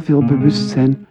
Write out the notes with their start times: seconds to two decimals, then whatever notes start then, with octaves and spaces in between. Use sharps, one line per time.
0.21 A#2
0.31 C3
0.41 G#3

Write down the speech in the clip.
veel bewustzijn